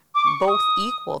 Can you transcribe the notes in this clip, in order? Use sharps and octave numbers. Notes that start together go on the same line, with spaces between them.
D6
C#6
C#6
D#6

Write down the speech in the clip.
both equal.